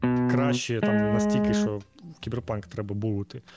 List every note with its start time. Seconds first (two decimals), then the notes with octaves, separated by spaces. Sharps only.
0.03 B2
0.83 G#3